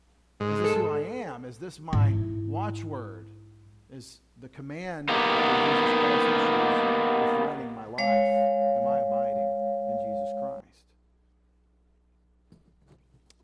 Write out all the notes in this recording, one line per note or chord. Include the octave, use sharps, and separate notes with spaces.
G#2
A4
G#2 E4
A#3 B3 D#4 G4
G#3 C#5 F5